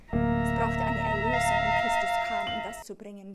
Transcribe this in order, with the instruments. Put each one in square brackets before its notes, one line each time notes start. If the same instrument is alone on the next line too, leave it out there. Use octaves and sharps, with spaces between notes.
[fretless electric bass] D1 [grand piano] A#3 [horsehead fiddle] E5 A#5
[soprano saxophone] F5
[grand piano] F#7